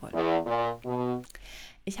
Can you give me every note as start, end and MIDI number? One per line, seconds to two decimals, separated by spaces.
0.14 0.38 40
0.46 0.70 46
0.85 1.15 47